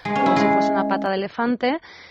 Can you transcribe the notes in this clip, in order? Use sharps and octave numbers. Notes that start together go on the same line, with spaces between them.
G#3
C#4
E4
G#3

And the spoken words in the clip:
como si fuese una pata de elefante.